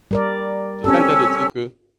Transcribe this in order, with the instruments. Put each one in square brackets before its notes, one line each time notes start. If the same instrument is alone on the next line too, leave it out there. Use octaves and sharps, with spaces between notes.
[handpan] G3 A#4 D5
[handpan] C4 G4 A4 [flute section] C#4 E6